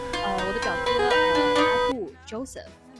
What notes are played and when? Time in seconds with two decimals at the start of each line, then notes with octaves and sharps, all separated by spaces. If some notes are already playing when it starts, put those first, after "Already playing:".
Already playing: B4
0.13 F4
0.38 D#4
0.62 C4
0.86 C4 B4
0.99 G#4
1.10 D#4 B4
1.35 D4
1.56 D4
1.58 D#4